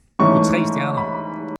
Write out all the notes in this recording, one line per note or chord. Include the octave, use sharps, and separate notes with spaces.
G#2 E3 A3 C#4 C#6
B5